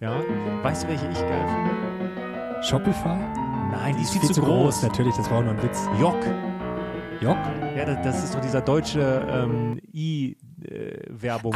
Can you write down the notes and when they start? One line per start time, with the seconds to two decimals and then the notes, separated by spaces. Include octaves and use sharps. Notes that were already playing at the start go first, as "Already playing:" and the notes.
0.07 B4
0.12 F3 A#4
0.29 G#2
0.46 G#3
0.64 F2
0.80 E3
0.97 F2
1.14 F2 A#4
1.31 F3 A4
1.48 A3 A4
1.65 F#3 B4
1.83 F#3
2.00 F#3
2.16 B3 D#5
2.33 B3 E5
2.51 B3 E5
2.67 G3 F5
2.84 A1 G5
3.02 A1 G#5
3.20 D2 A5
3.36 C3 A#5
3.53 A3 A5
3.70 G3 A5
3.88 E3 A5
4.04 G3 A#5
4.16 A#5
4.21 F1 B5
4.38 F1 B5
4.55 F1 A5
4.72 G2 A#5
4.89 G2 B5
5.06 G2 A#5
5.24 G1
5.40 G1
5.58 G1
5.74 G3 A#5
5.87 B5
5.91 G2
6.00 B5
6.08 A#3 G5
6.26 F#3
6.43 F#3
6.60 B1
6.77 E3
6.94 E3
7.11 E3
7.27 G#1 G5
7.45 D3 F5
7.62 D3 F#5
7.79 F2 F5
7.96 F2 F#5
8.13 F#3 F5
8.30 A3 E5
8.47 D2
8.65 D2
8.81 E1 F5
8.98 D3 C#5
9.16 D2 A4
9.32 D3 A#4
9.49 D3 A4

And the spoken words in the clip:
Ja. Weißt du, welche ich geil finde? Shopify? Nein, die, ist viel, zu groß. Natürlich, das war auch nur ein Witz. Jock. Jock? Ja, das, das ist doch dieser deutsche ähm, I-Werbung.